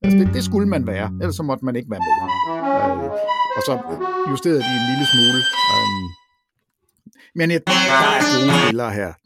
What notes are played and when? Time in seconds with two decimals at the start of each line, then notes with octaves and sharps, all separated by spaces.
0.04 G3
0.26 F#2
2.00 A5
2.16 F#2
2.28 B5
2.45 E3
2.61 C#4
2.96 C#3
3.08 G#3
3.27 B5
3.51 C5
3.70 B3
3.84 E2
4.00 F#4
4.60 G5
5.00 G6
5.55 B5
7.67 F#3 C4
7.88 C3
8.01 G#3
8.20 D4
8.48 E2 C#3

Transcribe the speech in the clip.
Altså det, det skulle man være, ellers så måtte man ikke være med. Øh, og så øh, justerede de en lille smule. Øh, men et, der er gode spillere her.